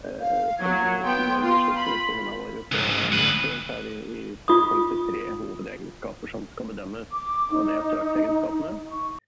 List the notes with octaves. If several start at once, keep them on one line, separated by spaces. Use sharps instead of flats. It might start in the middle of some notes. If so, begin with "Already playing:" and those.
F5
F#3 G#6
B3 G5 C6
F4 C6
B5
C#2 G#2
D2 B4
F4 D#6
D6
D#4
C#6